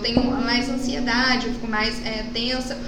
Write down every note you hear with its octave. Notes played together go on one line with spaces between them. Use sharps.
B3 C#4